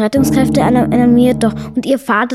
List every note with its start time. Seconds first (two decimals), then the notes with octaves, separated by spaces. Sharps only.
0.16 D2 D3 D#3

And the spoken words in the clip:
Rettungskräfte alarmiert, doch, und ihr Vater